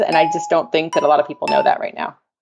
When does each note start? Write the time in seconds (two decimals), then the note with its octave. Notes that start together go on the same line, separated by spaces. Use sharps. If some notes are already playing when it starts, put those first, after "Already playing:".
0.12 G#5
0.93 B5
1.48 A5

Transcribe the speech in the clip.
And I just don't think that a lot of people know that right now.